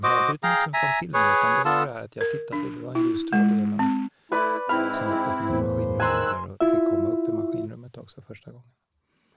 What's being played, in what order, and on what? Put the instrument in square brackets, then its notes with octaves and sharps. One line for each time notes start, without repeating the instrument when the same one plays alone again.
[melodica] F#4 C5 D#5 D6
G#4 F5 G5 A#5
E5 G#5 A#5
G#4 B4 C#5
B3 F4 A4 A5
[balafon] A#4
D4
E4
G#3
C4
[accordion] A3 E4 [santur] B4 D5 B5
[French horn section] G#2 [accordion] C4 E4 [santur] B5 [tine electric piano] F6
[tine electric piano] E2 A2 [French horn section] C#3 A#4 C5
[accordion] D#3 E6 F#6 [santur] G#5 A#5 C6
[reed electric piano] E4 F4 E5